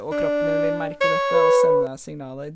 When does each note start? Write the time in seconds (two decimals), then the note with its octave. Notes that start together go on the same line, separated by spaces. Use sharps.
0.11 D4
1.01 C#5
1.33 B4